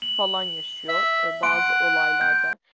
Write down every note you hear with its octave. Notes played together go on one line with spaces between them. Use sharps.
F#7
E5
F#5 C6 D7
G6